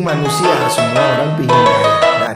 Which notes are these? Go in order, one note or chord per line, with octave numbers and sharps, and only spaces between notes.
F#4
G#4
D#3 F#3 A3 A4
C#5
E5
D#3 A3 D#5
D#3 A3 B4
C#5
D#5
E3 B3 E5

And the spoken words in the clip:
manusia semua orang pingin kaya, tidak